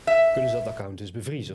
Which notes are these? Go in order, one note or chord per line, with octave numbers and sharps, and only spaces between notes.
E5